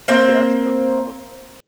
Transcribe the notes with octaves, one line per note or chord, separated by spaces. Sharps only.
A#3 C4 C5